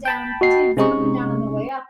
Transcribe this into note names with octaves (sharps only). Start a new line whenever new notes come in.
G5 A5 B5
F#4 D#5 C7
C3 G#3 C#4 D#4 C#6